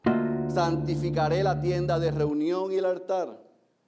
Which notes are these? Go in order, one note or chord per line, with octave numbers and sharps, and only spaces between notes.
D2 A#3 F4 F#4 D#5 E5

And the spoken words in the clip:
Santificaré la tienda de reunión y el altar